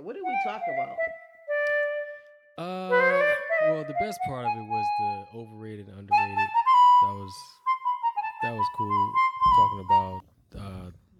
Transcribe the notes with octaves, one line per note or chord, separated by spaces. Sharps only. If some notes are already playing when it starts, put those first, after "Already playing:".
F#5
G5
F#5
F5
E5
F5
E5
D5
B4
C5
C#5
D5
E5
D#5
F5
F#5
G#5
G#5
G#5
A5
A5
A#5
C6
B5
C6
B5
A#5
G#5
A5
A5
B5
B5
C6
B5
C6
C6
B5
A#5